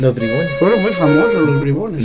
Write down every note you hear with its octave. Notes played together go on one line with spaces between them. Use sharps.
C#5
C#5
A#4